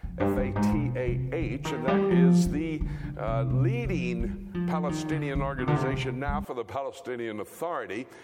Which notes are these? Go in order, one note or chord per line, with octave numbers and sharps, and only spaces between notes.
F2
G2
G2
G#2
B2
C3
D3
D#3
G3
F3
D#3
D3
D3
C3
C3
F3
G3
F3
D#3
D3
D3
C3
D3
C3
C3
G3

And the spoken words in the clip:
F A T A H, and that is the uh, leading Palestinian organization now for the Palestinian Authority.